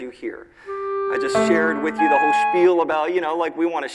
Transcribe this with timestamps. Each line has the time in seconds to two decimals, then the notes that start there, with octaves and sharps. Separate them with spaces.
0.67 G4
1.35 A3
1.99 G#5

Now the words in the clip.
you here I just shared with you the whole spiel about, you know, like we want to